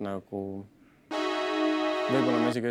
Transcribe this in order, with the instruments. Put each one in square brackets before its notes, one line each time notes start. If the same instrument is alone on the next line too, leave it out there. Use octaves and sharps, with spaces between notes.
[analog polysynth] D#4 F#4 G#4 D#5 E5